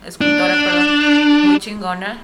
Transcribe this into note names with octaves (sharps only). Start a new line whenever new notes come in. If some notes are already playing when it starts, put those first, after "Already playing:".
D4